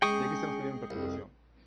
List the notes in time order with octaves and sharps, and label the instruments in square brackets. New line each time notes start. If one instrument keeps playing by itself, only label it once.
[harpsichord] G#3 [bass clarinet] C#4 [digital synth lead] G#4 [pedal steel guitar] G5 C#6 D#6
[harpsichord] C2 [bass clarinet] F2